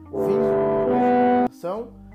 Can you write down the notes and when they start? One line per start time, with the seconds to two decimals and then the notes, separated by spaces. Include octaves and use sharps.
0.13 D3 A3 E4 G4 B4
0.84 A2 G3 B3